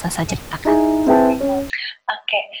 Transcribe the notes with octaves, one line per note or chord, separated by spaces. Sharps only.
D#4 E4 G#4
C4 E4 G#4 B4 G5 A5
C#4